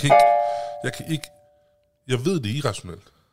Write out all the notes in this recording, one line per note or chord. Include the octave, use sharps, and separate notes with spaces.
D5 F5 F#5 G#5